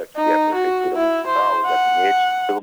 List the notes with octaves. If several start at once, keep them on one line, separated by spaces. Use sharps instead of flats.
D#4
F#4
E4
C5
F#5